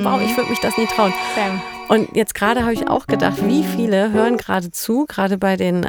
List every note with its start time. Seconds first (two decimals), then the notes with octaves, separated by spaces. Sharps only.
0.11 A#3 F#4 B5 D7
2.46 G4 E5 A5
2.76 C#4 E4
3.08 C#3 C#4 A#4 D5 E5 G5
3.37 F#3 A#3 C#4 D4 F#4 G4
4.13 B3 F#4 G4 A4 B4